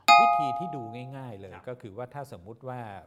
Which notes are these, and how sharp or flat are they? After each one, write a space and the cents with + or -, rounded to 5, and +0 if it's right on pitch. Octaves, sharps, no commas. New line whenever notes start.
F5 +0 G#5 -10 D#6 +0